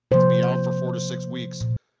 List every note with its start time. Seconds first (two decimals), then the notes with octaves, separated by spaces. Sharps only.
0.11 C3 F3 A#3 C5
1.61 A#2